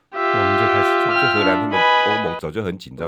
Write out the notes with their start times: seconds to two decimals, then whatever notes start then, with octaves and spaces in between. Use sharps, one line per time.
0.16 F4 G4 E5
1.12 G5 F6
1.41 D4
1.72 B4 D#5 G#5 B5